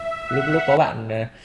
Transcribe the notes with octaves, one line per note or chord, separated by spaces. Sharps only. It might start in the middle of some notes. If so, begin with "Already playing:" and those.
Already playing: E5
F#5